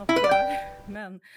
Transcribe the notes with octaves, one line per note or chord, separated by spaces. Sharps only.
E4
B4
D5
G5